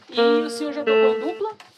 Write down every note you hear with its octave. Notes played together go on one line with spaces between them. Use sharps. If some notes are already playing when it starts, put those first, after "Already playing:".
A#3
A3